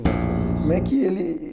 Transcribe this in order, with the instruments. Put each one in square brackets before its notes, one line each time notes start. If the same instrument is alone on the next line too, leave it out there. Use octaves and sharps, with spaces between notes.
[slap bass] A#1 E2 A2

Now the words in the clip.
vai fazer isso? Como é que ele,